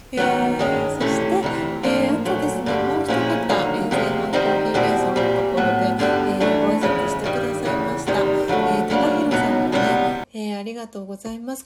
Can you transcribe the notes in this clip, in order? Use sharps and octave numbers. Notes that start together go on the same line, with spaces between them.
G#2 D#3 F#3 B3
G2 D#3 G#3 C#4
C3 E3 A3 C#4 E4
D2 C3 E3
A2 F3 A#3 D4
A#2 F#3 A3
G2 D3 G3
A#2 F3 G#3 C#4 E4
D#2 D3 F#3 A#3 D#4
E2 C3 F3 G#3
G#2 D#3 G3 C4 D#4
E2 B2 G3 C4 E4
A#2 G3 C4
A2 F#3 B3
G2 D3 G3 B3
G#2 E3 A3 D4
E2 C#3 F3 G#3
G2 D#3 G3
E2 C#3 E3
E2 C3 D#3 G3
F2 D3 F#3 A3
D2 C#3 F#3 A#3 D4
C#2 B2 F#3 B3 D#4
C#2 C3 E3 G3 B3